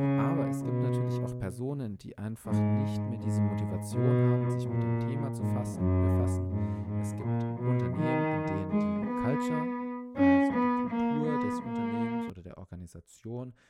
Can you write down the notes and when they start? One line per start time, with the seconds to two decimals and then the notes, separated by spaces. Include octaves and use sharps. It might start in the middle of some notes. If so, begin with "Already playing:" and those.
Already playing: C#3
0.64 B2
2.47 G#2
3.21 G#2
3.94 B2
4.67 A#2
5.41 G#2
5.77 F#2
6.51 G#2
6.87 G#2
7.23 A#2
7.60 B2
7.97 D#3
8.70 G#3
9.07 B3
10.16 C#4
10.53 B3
10.90 A#3
11.27 B3
11.63 A#3